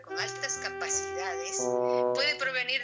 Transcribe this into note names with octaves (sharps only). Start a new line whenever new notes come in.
G4
B2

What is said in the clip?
con altas capacidades puede provenir